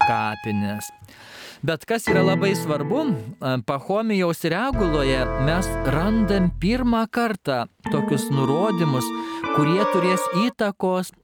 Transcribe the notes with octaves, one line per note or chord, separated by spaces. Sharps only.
G#5
B2 E3 A4 B6
F1 B2 F3 A3 E4
G#3 A#3 A4 A5
E4 A#5 D6
C#4 D4 A4 B4 D6
A#4 C5 C#5